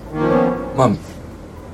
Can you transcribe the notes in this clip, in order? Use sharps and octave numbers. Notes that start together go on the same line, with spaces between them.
D#3 F3 A#3 B3 C#4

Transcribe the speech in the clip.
まあ